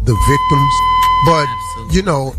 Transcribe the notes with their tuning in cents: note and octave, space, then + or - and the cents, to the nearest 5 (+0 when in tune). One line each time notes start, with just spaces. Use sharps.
B5 +45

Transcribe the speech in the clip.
the victims. But, Absolutely. you know,